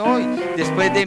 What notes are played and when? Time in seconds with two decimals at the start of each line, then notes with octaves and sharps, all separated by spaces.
0.06 B3 D#4
0.37 F4 F#4 C5
0.61 D#3 C4 G4 A#4 B4
0.80 C3 B3 D4 G4 A5